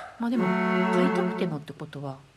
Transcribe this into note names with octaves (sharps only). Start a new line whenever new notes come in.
F#3 A3